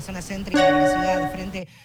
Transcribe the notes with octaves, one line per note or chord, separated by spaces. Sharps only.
D4 C#5 F#5 A#6